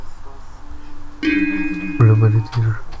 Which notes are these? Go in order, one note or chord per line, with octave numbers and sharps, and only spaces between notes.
D4 D#4 D#7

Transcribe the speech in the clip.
belum ada tidur.